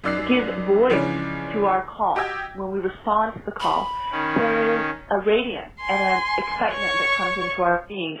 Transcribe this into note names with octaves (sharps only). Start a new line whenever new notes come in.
F#2 D#4 D5 E6 F#6 C7
C#3 E3 F3 G#3 C#4 D4
F#4 G4 D#5 G5 E6 G#6
B5
D#3 C#4
G#5 C6
C#5 C#6